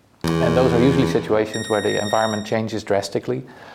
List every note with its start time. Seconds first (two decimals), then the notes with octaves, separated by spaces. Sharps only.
0.24 E2
1.54 A#6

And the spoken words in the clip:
And those are usually situations where the environment changes drastically.